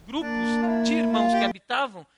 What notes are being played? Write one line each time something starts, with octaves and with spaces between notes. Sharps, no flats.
A#3 D4
F4
E4
F4
G4